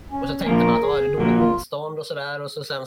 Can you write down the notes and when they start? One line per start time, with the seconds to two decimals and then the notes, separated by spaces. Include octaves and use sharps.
0.11 C#4
0.46 A#2 F3 A#3 A#4
0.81 G#4
1.17 A#2 F3 A#3 F#4
1.36 F4